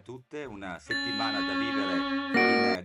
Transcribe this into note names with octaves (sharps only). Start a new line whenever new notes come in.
C#4 A6
A#3 F#4 A#6 D7